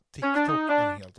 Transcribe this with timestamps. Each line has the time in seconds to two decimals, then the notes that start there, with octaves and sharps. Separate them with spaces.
0.22 C#4
0.35 D4
0.47 D#4
0.69 D4